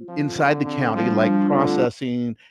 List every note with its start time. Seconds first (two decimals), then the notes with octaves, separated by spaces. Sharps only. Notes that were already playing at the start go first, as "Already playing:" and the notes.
Already playing: F4 C5
0.08 F3 C4
0.22 A4
0.36 D3 C4
0.51 A4
0.64 D3 C4
0.80 C5
0.94 F3 G3
1.08 D4
1.22 F3 G3
1.36 F4
1.50 D3 A3
1.65 C4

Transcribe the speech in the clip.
inside the county, like processing,